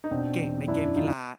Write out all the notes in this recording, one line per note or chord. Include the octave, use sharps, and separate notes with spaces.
D#4
B2 C4 D4
E2
F#2 D4 E4
D#3 D#4 F4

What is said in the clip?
เก่งในเกมกีฬา